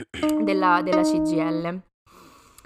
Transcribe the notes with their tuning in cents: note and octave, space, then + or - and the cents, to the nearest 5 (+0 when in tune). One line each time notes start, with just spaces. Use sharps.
D#4 -30
D#4 -5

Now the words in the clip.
della, della CGL.